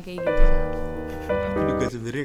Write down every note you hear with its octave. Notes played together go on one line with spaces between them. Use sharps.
C5
D#3 B4 D5
D#2
D#2
D#2
D#3
D#2
G1 B4 D5
G2
D#4 G4